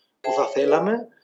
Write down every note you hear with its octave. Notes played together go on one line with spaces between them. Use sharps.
G#4 C5 E5 G5 A5
C#5
G#4 B4
D5 E5 G#5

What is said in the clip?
που θα θέλαμε,